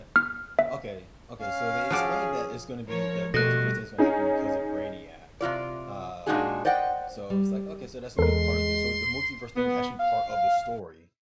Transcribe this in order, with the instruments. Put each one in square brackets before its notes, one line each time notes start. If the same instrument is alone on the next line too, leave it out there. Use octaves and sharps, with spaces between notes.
[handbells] F6
E5
[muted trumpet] C#4 [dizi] F5
[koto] F3 F#4 D5 [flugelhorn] G#4
[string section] F3 A#4 C#5
[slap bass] B2 [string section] G3 A3 [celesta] A4 [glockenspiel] F#6 A#6
[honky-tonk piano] C#4 D#4 G#4
[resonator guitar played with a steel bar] C3 E3 F4 D5
A#2 G#3 D4 D#4 F#4 G#4
C5 D5 D#5 F#5 G5
[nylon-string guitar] G3
[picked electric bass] E2 [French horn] G#3 [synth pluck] A4 A#4 [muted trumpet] C6
[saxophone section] B3
F5